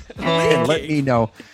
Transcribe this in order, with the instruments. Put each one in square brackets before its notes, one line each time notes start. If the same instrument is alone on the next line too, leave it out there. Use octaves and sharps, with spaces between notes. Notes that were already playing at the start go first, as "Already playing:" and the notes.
[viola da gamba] E3